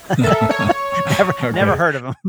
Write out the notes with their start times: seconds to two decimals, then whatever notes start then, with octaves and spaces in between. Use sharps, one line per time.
0.23 A4 A#4 E5
0.51 C#5
1.54 G#3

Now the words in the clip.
never, Okay. never heard of him.